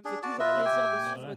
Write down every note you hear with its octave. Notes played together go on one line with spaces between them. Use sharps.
D4 G#4
F#4 D5 A5
F4 B4 D#5 E5
G4 G5 G#5